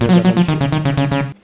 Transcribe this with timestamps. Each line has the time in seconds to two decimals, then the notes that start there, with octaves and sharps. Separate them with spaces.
0.01 A#2
0.09 F#3
0.13 F3
0.25 F#3
0.37 F3
0.48 D#3
0.61 C#3
0.72 D#3
0.85 C#3
0.97 C#3
1.11 C#3